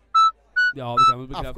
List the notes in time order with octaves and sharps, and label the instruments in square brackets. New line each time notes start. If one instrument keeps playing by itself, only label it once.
[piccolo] E6
F#6
E6